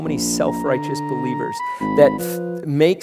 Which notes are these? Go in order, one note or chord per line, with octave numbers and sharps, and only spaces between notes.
A#1
A#5
D3
B5
G#1 B5
F3 B4